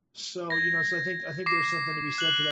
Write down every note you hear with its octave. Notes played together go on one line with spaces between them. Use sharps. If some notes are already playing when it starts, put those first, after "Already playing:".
G#6 A#6
D6 A#6 C7
F#6 F#7